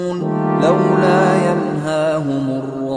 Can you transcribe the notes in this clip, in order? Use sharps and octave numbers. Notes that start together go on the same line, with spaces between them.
D#3 G3 A3 A#3 F4 G4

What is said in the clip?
لولا ينهاهم